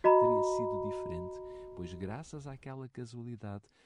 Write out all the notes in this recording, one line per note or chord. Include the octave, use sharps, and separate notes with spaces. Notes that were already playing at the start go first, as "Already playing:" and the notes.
F#4 D#5 A#5 B5